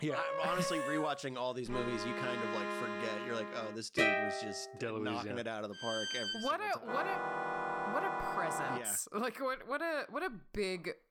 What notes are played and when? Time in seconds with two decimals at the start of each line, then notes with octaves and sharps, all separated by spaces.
0.10 C#5
1.70 G#3 F4
3.97 G4 D#5 E5 G5
5.78 G6
6.87 D#3 E3 G3 B3 F4 B4